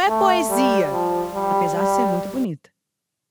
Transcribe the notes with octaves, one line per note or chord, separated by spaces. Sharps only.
A3
G3
F3
G3
G3